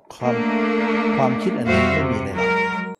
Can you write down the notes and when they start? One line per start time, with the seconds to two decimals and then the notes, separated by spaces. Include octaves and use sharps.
0.22 A3 A#3 D4
1.66 F2 G3 F#4 C5 E5 F5
1.97 C3
2.31 F#3 G#3 A#4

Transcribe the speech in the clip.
ความความคิดอันนี้ไม่มีในเรา